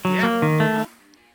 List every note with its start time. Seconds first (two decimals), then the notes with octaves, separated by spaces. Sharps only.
0.05 F#3
0.23 A#3
0.42 D#3
0.60 A3